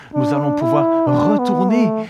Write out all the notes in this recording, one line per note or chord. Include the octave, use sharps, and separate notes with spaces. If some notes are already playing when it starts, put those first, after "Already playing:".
D4
E4
D4
B3
A3